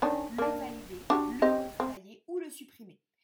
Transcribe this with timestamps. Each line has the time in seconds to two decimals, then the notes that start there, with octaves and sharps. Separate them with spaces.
0.02 D#3 C#4 D4
0.38 A#3 D4
1.10 D4 F#4 G4
1.42 C4 G4 D#5
1.80 C4